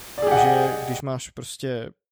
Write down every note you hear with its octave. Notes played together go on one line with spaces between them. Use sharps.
G4 G#4 D5 D#5 F#5